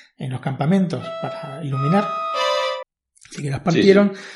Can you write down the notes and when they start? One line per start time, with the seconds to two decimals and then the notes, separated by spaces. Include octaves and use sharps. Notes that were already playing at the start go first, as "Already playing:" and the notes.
1.01 E5
1.74 E5 D#6
2.34 C5 D5 B5